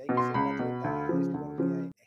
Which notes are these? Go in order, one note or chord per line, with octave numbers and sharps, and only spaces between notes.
B2
C6
C#2 B5
B2
D2
C#3 F3
D2
C#3 F3